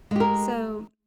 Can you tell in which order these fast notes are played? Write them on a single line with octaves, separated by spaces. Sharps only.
G#3 G4 A#4